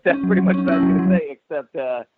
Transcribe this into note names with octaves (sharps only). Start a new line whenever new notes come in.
C#4
F#3
F#3
C#4
C#4 E4
F#3
F#3